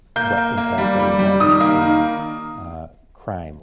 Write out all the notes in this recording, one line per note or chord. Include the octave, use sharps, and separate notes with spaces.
A#3 G6
A#3
A#3
G3
G3
G3
D#3 D#6
A#3
D#3